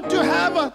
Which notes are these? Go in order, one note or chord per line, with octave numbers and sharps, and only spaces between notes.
G#2 D#3 A#3 C#4 D#5
C#5
G4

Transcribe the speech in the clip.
to have a,